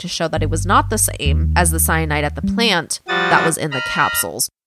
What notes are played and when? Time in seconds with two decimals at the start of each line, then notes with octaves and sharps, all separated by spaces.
0.36 G1
1.25 D#2
2.43 G3
3.08 F3 G3 F#4 D#6 A6
3.72 D#5 A#5 B5 F6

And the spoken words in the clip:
to show that it was not the same as the cyanide at the plant that was in the capsules.